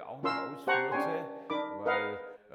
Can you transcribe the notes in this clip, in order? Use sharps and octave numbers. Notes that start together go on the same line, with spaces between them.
C#4 F4 A#4 C6 E6
G4 C5 F#5 A5 A#5 C#6
C#4 D4 C#5 G5 G#5 C6
D4 D#4 A#4 B5 D6
A#4 B4 D#5 F5 F#5